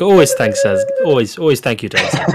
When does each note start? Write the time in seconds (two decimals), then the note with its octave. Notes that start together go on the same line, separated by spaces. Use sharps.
0.17 C#5
0.30 C5
0.43 C#5
0.56 C#5
0.74 C#5
0.96 C5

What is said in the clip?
Always thanks as always always thank you to exec.